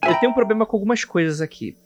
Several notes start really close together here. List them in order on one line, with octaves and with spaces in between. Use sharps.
G#5 E5 B5 A#5 G5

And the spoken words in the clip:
Eu tenho um problema com algumas coisas aqui.